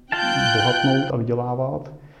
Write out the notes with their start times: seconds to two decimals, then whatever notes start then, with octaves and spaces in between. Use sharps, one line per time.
0.12 F4 F5 G5 A5 F#6 G6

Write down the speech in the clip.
bohatnout a vydělávat